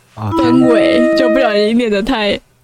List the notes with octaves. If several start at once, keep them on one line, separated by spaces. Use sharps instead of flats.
E4 B5
D#5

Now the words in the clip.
Okay. 氛围，就不小心念的太